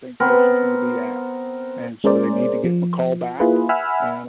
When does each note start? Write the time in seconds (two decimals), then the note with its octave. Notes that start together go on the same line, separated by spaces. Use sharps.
0.20 B3 C4 A#4
2.04 G#3 C#4 G#4 A#4 C5 D5
2.64 F3
3.40 A#3 E4 F4 G#4 B4
3.69 E5 F#5 G#5 B5 E6 F6